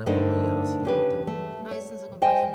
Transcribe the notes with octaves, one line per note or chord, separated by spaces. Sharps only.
G2 D3 A3 D#4 A#4 C5
C#3 G4 B4
A3
C#5
C5 D#5 G5 G#5